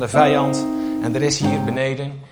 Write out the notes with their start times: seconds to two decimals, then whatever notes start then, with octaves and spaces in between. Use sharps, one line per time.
0.14 C4 D#4 A#4 C5 E5
1.41 G#2 C3 B4 C#5 G5